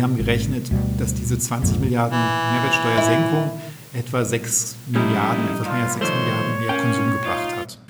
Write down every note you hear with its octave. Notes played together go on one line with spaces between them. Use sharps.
G#1
D2 B2 G3
A#1 F2 G#2
E3
E4
F2 G3 C#4 D#4 E4
G2 F4
D#3 F3 A3 C5 C#5
A#3 C#4 G5
D#4 F4